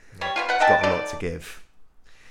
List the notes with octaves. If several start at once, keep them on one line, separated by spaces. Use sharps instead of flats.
G3 C#5
B3 C#4 F4
B3 F#5
D#5 E5 G5 A5
F#3 D#4 A4 D5